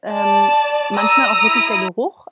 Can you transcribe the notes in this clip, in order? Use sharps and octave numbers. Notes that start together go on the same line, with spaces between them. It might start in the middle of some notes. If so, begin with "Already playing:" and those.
D5 A5
A#5 D#6 E6
E4